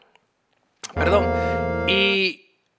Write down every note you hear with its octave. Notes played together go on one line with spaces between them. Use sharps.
B1 E2 A3 A#3 C5 F5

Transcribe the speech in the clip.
Perdón. Y